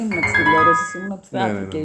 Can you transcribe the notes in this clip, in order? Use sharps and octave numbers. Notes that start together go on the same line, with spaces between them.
C#7
C7
G#6
B5
D#6